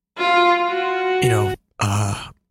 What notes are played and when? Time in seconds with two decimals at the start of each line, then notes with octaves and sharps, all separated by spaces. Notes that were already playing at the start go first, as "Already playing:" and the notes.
0.18 F4
0.69 F#4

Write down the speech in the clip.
you know, uh,